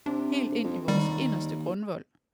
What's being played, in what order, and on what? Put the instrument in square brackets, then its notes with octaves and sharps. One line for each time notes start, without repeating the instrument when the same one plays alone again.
[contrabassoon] C3 [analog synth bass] D4
[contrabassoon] F2
[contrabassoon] D#2 [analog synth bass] D#3 [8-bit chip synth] G3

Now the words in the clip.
helt ind i vores inderste grundvold,